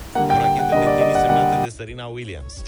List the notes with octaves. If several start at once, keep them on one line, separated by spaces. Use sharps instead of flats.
D3 G3 A#3 F#5
G5
G5
F#5
D3 G3 A#3 D#5
D5
D#5
F#5
D3 G3 A#3 F#5